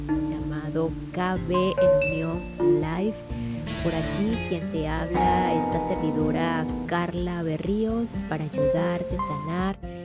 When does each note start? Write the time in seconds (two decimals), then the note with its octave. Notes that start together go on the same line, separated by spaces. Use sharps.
0.09 D#4
1.54 C6
1.78 C#5
2.02 E7
2.60 F4
3.29 C#2 A#2 A#3
3.54 D1 D#3
3.67 A3 E4
4.33 F2 G#4
5.14 E2 B3 D#4 A#4 G#5
8.58 C5
9.19 C6